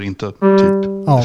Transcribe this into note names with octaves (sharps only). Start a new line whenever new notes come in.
G3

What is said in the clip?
inte? Typ. Ja, det